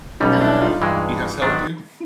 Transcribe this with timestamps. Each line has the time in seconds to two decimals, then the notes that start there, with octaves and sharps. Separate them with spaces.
0.20 B1 B2 G3 C#4 D#4
0.40 D4 E4
0.61 D#4 F4
0.82 G2 E3 G#3
1.42 G#2 D#3 F#3 B3 D4